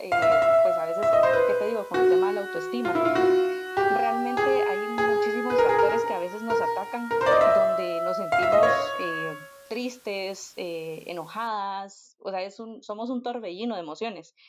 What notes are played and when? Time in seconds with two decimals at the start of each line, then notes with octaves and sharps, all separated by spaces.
0.12 F5
0.22 E5
0.32 F5
0.42 E5
1.03 E5
1.13 D#5
1.23 C5
1.33 B4
1.94 F#4
2.85 F4
2.95 E4
3.05 F4
3.15 F#4
3.77 G4
4.37 G#4
4.98 G#4
5.50 B4
5.58 A#4
5.69 G#4
5.79 A#4
5.89 A#4
6.50 A#4
7.11 A#4
7.21 C5
7.26 D5
7.31 D#5
7.41 E5
8.32 F5
8.43 E5
8.52 D#5
8.63 C#5